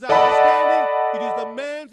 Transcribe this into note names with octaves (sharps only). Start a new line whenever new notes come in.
A4 D5 D#5 F#5 A5 B5